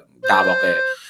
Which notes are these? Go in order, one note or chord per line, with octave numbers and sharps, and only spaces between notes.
C5